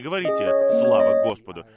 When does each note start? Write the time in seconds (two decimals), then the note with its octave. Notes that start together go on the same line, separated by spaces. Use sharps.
0.24 C#4 D#5
0.28 G#4
0.47 C#5
0.61 C#5
0.69 A#3 C#4 G#4 D#5
0.85 C#5
1.00 D#5